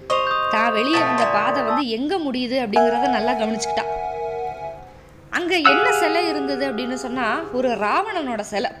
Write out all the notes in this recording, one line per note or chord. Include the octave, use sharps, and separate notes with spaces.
C5 D#5 C#6 F7
D#6 G6
B2 F3 A3 D#6 A6 B6
A#2 D3 E5 C6
G#5 A5 E6
A#4 E5 F#5 G#5
G4 G#4 F5 F#5 E6